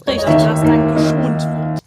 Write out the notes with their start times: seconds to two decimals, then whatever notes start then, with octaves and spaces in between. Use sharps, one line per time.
0.07 C#5
0.18 D#5
0.27 D#2 D#3 A#3 E5
0.62 D#2 D#3 A#3
0.95 D#3 A#3 D#5